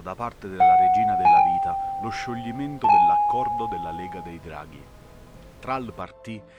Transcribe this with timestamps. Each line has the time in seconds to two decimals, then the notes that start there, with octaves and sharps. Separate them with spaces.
0.60 F#5
1.25 G#5
1.36 G5
2.84 A5
2.89 G#5